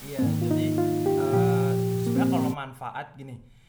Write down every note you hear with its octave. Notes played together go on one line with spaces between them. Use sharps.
C4
G#2 D#3 A#3
F4
D#4
F4
G4
A#2 F3 G4
A#3
C4